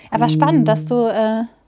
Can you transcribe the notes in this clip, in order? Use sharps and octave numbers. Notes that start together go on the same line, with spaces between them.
D#3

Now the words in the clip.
Aber spannend, dass du, äh,